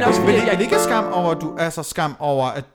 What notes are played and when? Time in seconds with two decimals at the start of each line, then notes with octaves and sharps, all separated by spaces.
0.06 F3 F#3 A3
0.39 F5
0.72 F3 D4 A4 F5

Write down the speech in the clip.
Men også Vil fordi, det, jeg, ikke skam over, at du, altså skam over, at